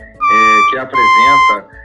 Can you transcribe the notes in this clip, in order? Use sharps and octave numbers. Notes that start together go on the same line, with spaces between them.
D6
C6